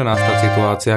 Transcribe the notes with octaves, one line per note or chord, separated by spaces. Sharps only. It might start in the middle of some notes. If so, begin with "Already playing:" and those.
G#2 C5 D5 F5 G5 A6